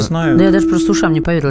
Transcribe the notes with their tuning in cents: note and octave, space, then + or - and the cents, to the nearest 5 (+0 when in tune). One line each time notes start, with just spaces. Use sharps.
E4 -15